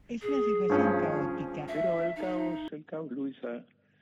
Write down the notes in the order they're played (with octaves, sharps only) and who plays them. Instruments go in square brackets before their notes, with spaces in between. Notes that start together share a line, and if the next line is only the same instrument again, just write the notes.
[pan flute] G#4
[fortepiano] G2 F3 C#4
[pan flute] E5
D#4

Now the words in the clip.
Es una situación caótica. Pero el caos, el caos, Luisa,